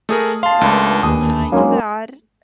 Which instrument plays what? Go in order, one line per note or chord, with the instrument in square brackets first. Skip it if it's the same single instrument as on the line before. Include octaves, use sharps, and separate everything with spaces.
[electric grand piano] A3 G#4 A#4 [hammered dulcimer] D#5
[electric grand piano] F5 A5 [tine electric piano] C6
[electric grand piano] C#2 [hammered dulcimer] D4 B4
[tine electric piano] D#2 [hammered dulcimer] G#4 A5 [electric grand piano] D#6
[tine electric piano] F#3 C#4 D#4 [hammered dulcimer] G#3 A#3